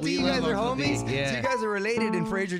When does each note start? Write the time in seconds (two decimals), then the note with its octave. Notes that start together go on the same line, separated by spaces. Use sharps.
0.18 C2
0.84 A#1
1.44 B5
1.97 A3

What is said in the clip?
D, we you guys are Uncle D. homies. Yeah. So you guys are related, and Fraser